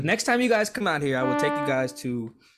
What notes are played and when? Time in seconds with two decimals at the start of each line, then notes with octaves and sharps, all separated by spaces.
1.22 D4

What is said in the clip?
Next time you guys come out here, I will take you guys to